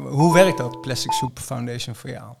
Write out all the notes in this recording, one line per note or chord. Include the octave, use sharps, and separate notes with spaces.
A5
E4 G#4 B4 B5
A5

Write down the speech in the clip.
Hoe werkt dat, Plastic Soup Foundation, voor jou